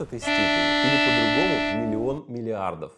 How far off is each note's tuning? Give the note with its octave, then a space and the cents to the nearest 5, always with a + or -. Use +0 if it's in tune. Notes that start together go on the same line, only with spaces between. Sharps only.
D4 +0 E5 +0